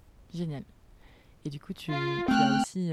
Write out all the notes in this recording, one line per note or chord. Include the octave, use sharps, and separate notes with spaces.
F4
A3 C4 G5 F6 F#6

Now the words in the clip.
Génial. Et du coup, tu, tu as aussi